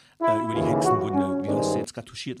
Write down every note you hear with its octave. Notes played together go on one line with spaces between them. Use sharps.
E4
D#2 C#3 E3 F4
F#4
C#4
G2 D#3 G#3 C4 D4